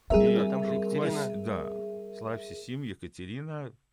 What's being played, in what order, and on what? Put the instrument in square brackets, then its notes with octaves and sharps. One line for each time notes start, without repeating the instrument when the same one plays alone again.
[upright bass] G3 C4 [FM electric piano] G#4 A#4 E5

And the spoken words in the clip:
Ну и да, там же Екатерина... Класс... Да, Славься Сим, Екатерина